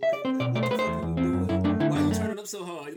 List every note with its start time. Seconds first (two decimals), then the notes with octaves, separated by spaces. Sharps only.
0.03 E5
0.13 D5
0.25 C4 C5
0.40 B2 D5
0.55 A3 D5
0.63 C5
0.71 A3 B4
0.79 C5
0.87 E2
1.02 E2
1.17 C4
1.33 F#2
1.49 F#2 E4
1.64 A3 D4
1.80 D3 E4
1.95 F#2 D4
2.11 A3